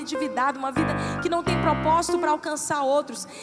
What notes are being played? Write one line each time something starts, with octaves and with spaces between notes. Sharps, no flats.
C5
G1
F6
C2
F4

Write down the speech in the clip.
endividada, uma vida que não tem propósito para alcançar outros.